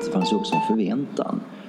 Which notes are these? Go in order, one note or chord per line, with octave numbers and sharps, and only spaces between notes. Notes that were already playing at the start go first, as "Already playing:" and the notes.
Already playing: E4 A#4
A5
A5